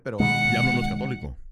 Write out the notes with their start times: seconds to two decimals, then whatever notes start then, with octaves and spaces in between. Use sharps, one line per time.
0.20 B2 D#3 G#3 F#5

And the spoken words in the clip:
pero Y AMLO no es católico.